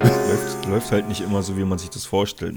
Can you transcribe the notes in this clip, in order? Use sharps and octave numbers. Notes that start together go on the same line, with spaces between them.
C3 G#3 C#4 F4 F#4 G#4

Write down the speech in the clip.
Ja, läuft, läuft halt nicht immer so, wie man sich das vorstellt.